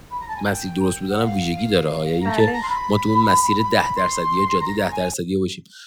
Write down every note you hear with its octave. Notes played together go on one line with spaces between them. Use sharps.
B5
A#5
A5
G#5
G5
F#5
F5
F5
A#5
A5
A#5
C6
B5
B5
C6
A#5
G#5